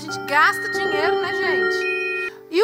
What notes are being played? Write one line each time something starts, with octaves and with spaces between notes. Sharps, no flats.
G4 F6
A#6
A#6
A#6
G4
G#4 G7
G4 F6
G4 A#6
F#4 A#6
F6
D#7
D#7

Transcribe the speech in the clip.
gente gasta dinheiro, né, gente? E